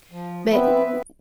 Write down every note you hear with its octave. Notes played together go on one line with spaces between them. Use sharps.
F3
B3 C4 B4 E5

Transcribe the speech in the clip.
Bien,